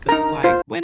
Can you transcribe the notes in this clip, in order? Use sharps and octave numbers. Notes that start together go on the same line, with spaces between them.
D#4 A#4 A#5
F4 C5